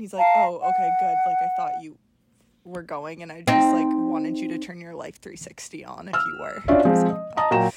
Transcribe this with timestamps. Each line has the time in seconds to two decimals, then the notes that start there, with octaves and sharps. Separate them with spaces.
0.17 F5 A5 A#5
0.61 F#5
3.47 C4 D#4
6.13 E6 F6
6.68 C#4 D4 F4 F#4 D5 E5
6.85 F3 G#3 C4
7.10 D#5
7.37 D#5 A5 A#5 D#6
7.51 A#2 F#3 G5 A#5 E7